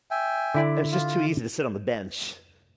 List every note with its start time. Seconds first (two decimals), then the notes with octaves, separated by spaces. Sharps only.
0.11 E5 G5 G#5
0.55 D3 E4 D5
0.92 F4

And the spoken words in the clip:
And it's just too easy to sit on the bench.